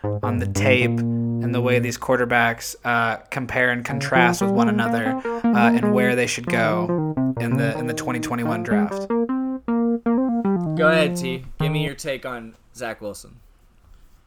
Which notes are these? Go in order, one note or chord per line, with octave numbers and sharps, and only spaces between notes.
G#2
G#2
F2
G2
G2
G#2
A#2
C#3
F3
G3
A#3
G#3
A#3
C4
A#3
A#3
G#3
A#3
G#3
F3
D#3
F3
F3
D#3
C3
A#2
C3
C#3
D#3
D#3
F3
G#3
G3
A#3
C4
A#3
A#3
C4
A#3
G3
F3
D#3
F3
D#3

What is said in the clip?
on the tape and the way these quarterbacks uh, compare and contrast with one another uh, and where they should go in the in the 2021 draft. Go ahead, T. Give me your take on Zach Wilson.